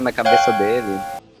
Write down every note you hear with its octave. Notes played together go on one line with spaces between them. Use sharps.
C#5 F5 G5 F#6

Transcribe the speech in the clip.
Na cabeça dele.